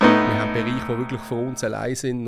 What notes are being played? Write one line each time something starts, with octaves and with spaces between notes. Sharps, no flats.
A2 B3 D#4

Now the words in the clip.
wir haben Bereiche, die wirklich für uns allein sind.